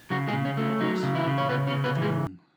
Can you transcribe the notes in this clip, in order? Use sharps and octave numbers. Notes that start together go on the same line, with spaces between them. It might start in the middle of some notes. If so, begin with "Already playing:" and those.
C#3 F#3 F#4
G#3 G#4
C#3
C#4
A3
F#3 D#4
C#3
E3 E4
C#3
C#5
C#3 B3 B4
C#4 C#5
C#3
B3 B4
E3
G#3 G#4